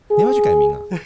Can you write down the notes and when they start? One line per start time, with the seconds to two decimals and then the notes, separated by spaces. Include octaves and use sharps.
0.11 G#4